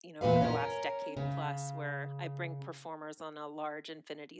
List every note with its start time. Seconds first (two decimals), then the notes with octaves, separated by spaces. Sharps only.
0.21 E2 A#2 F#4 B4 F5
0.41 C#4 A#4
1.17 C#3